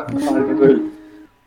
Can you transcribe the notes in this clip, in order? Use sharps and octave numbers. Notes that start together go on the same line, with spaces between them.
C#4
D4
D#4
G#4
D#4